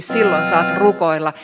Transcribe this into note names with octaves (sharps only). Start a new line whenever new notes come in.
B2 F#3 C4 F4